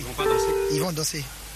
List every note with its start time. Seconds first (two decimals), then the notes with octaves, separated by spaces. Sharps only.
0.19 G4
0.25 A4
0.31 A#4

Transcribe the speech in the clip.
Ils vont pas danser Ils vont danser.